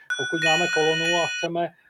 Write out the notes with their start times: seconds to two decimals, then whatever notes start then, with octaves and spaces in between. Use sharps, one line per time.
0.10 F#6
0.42 A#6 D#7 F#7
0.73 F#6
1.05 A#6 D#7 F#7